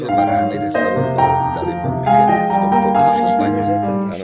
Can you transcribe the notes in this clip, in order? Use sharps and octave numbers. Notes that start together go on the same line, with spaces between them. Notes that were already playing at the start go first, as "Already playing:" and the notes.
G#2 F5
G5
G#2 C#5 F5
D#3
A#3 C5 D#5
C3
F2 G5 A#5
F2
F3
C3
G#3 F5 G#5
F3 D#5 G5
G3 G5 A#5
A#3 G5 A#5
G2 F5 G#5
A#3
G#2
G#2
G3